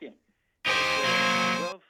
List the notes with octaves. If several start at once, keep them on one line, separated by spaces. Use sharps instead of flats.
D#4 G4 C5 G#5
F#3 A#3